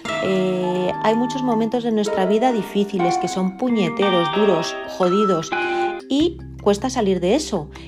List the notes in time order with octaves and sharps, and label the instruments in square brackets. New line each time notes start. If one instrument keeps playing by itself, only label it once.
[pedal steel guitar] D#3 A#3 [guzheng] E5 F5
[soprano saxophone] A5
[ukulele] E4 A4 A#4 D#5
E5
D4 F#4 A#4
F4 F#4 F#5 G5
F#5
[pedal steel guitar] A#3
G5 A#5 D6
G4 C#5 D#5 E5 A#5
E6
G#3 F4 G5 G#5 F#6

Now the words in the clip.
Eh, hay muchos momentos de nuestra vida difíciles que son puñeteros, duros, jodidos y cuesta salir de eso.